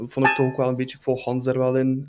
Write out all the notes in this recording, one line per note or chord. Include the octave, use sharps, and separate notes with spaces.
G#5 A5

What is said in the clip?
Vond ik toch ook wel een beetje. Ik volg Hans er wel in.